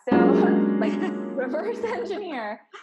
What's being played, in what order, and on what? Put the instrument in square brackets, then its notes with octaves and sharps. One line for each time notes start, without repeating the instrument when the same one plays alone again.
[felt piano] F#3 G#3 A#3 C#4 D4 F4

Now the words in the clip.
So like reverse engineer.